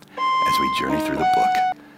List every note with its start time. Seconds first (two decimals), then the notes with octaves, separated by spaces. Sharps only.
0.18 C6
0.88 D#4
1.19 F#5